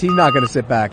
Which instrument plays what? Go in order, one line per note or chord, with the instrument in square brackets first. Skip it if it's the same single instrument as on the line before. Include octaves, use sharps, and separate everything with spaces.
[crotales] D#6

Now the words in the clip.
He's not going to sit back.